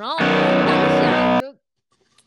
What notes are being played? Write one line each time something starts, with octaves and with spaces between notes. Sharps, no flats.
F#2 D#3 F#3 B3
F#2 D#3 F#3 B3
B2 F#3 B3